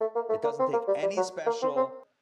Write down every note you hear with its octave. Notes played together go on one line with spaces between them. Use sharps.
A3
A#3
A3
A#3
C4
A#3
G3
G3
F#3
A#3
C4
C4